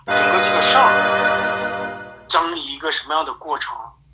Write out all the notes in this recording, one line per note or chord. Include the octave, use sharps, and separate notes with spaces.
G2 A#2 B4 D#5 F5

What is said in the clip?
整个这个事儿将以一个什么样的过程